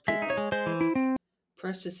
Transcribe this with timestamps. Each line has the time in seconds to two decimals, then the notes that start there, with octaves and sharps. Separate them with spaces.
0.08 G#3 E5
0.22 D#4
0.30 C#5
0.37 G#3
0.52 G#3 C5
0.66 E3
0.81 E4
0.95 C4